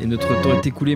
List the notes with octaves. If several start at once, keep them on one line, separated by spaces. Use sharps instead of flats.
F#2 C#3 F3 C#5